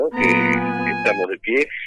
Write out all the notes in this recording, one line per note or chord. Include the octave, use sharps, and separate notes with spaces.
A#2 F#3 B3 A#5
G#5